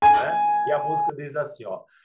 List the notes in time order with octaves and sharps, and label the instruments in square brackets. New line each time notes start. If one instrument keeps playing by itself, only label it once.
[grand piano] G#5